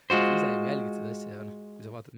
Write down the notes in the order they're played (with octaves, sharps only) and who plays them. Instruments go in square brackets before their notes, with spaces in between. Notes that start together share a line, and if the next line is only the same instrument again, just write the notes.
[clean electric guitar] G#3 F4 F#4 C5